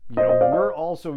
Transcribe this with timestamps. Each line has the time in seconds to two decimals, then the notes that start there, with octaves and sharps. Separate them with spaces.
0.17 C5 D#5
0.29 C5 D#5
0.41 D5 F5
0.52 C5 D#5